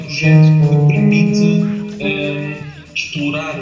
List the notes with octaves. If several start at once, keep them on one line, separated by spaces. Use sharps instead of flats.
D#3
D3
G#3
G#3
G3